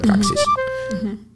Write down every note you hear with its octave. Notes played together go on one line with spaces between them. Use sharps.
D6
D5
D6
C5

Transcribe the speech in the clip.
Praxis. Mhm. Mhm.